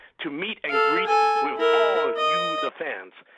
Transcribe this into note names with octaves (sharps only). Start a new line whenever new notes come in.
A4 F5
A4 G#5
E4 A#4
D#5